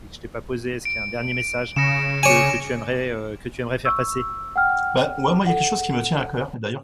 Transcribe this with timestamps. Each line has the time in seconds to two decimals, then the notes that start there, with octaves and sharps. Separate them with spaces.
0.85 D7
1.76 C#3 A#6 C#7 E7
2.23 C#5 G#5 D6 D7 E7
3.85 C#6 E6
4.56 F#5 G5 F6
5.47 A4 F#5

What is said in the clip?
que je t'ai pas posé Est-ce qu'il y a un dernier message que, que tu aimerais que tu aimerais faire passer? Bah, ouais, moi, il y a quelque chose qui me tient à cœur, et d'ailleurs